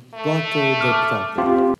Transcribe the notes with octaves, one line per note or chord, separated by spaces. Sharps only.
A3
A5 D6 F6
C4 F4 G4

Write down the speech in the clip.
toată dreptatea.